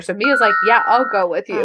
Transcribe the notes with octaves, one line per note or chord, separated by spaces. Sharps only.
F6
F#6
E6
A#6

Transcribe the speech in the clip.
So Mia's like, yeah, I'll go with you.